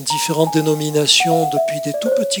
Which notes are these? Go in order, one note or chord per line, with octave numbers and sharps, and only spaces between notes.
A#5
G#5
F#5
F5
F#5
E5
D5
C5
C#5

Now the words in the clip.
différentes dénominations, depuis des tout petits